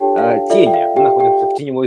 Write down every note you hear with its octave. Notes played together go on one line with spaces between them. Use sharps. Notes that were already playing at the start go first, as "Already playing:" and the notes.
Already playing: D4 F4 G4 A4 C#5 G5 A5
F5
F4 A4 D5 E5
G5
F5
G4 G5
G4 G5